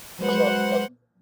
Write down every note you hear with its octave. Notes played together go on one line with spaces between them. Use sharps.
F#3 G#3 B4 C5 F#5